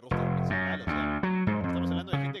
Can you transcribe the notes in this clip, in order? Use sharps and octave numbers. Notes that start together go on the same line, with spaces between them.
F1
F#2
D2
F#3
G#2
F2
C#3